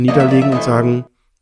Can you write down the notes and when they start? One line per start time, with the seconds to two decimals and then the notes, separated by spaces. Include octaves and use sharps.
0.08 A#2 F3 A#3 C#4 D#5
0.20 E5
0.31 D5
0.42 E5
0.52 C3 E3 A3 D#5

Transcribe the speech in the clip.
niederlegen und sagen,